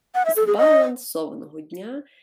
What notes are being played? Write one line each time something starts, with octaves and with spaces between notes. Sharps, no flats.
F#5
E5
A4
G#4
D#5